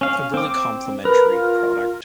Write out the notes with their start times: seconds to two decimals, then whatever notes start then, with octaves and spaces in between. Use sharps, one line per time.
0.01 C#4 F5
0.34 C4 D6
1.05 A#4 B4
1.29 F4